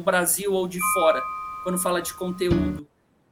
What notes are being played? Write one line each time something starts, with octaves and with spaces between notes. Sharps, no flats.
C6 D#6 D7
D#2 F#3 D4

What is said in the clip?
Brasil ou de fora, quando fala de conteúdo?